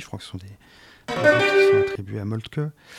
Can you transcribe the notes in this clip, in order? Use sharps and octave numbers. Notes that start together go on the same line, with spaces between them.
A#3
F3
D4
F#4
G4